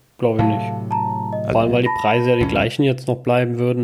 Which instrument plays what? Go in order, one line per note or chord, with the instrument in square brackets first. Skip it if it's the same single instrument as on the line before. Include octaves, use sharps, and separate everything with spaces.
[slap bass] A2 C3 F#3 [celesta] F5 A5
[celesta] A5 A#5
D#5
A5 B5 A#6
[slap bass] C2 F2 C#4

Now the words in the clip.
glaube ich nicht. Also Vor allem, weil die Preise ja die gleichen jetzt noch bleiben würden.